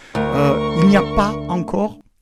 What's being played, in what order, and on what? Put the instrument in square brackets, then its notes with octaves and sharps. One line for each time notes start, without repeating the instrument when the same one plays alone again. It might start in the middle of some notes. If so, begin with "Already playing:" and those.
[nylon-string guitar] D2 [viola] A#4 C#6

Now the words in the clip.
Euh, il n'y a pas encore